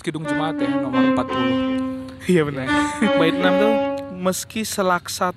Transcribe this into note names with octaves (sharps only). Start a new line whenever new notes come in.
D4
C#4
C4
C4
D4
C#4
C#4